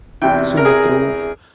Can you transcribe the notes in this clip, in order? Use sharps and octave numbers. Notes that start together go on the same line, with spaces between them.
E2 C3 E3 G5
A#4
G#4